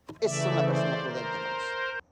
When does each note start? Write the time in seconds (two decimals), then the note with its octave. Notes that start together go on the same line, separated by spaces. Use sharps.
0.21 C#3 E3 A3 D5 E5
0.62 C5 D5
1.03 A#4 C5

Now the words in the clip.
Esa es una persona prudente, hermanos.